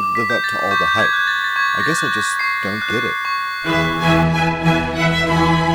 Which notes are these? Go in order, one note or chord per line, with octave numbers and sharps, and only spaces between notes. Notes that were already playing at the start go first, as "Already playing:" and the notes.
Already playing: D6
B6
G6
A6
C#6 G6
G6
G#6
F#6 G#6
A6
A6
C#6 G#6
A#6
A6
F#6
A#6
C#6 C7
F#6
C#6
F#6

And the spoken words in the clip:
live up to all the hype. I guess I just don't get it.